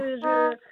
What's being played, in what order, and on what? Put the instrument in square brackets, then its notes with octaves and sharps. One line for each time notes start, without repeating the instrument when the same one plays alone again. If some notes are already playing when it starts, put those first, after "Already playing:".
[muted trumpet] D#4